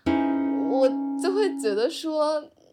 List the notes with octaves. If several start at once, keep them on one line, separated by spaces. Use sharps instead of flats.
C#4 D#4 E4 G#4 B4 C5